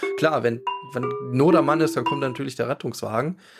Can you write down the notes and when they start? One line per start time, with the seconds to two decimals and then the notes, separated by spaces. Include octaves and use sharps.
0.03 G4
0.67 B5
1.03 G#4
1.51 E4
2.06 B5